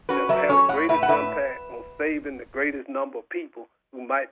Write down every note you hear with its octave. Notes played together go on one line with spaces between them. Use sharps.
C#4 F#4 B4
F#3 B4 E5
C#4 A4 C#5
A2 C#5 F#5
A2 B4 E5
F#5
A2 B4 E5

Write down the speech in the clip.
that will have the greatest impact on saving the greatest number of people who might